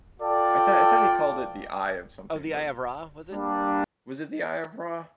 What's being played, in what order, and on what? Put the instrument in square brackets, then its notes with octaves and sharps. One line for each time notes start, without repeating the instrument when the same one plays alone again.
[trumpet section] F4 A4 D5 G5
G3 A#3 D4